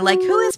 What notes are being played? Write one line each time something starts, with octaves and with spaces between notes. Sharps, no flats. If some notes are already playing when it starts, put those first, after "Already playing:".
Already playing: F#4
C5